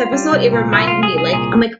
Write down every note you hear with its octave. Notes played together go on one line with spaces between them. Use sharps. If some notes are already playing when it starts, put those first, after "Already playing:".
Already playing: F4
G3
C2
A#2
C2 E4
F4
C2
G#4
C2
G#4
A#2 G#4